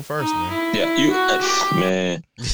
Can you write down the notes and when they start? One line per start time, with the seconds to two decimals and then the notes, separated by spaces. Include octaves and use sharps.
0.19 D#4
0.49 E4
0.79 E4
1.10 F#4
1.41 G4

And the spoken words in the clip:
first, man. Yeah, you uh, man.